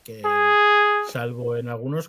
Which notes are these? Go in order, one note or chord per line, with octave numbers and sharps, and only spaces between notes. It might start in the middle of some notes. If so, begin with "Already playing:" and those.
G#4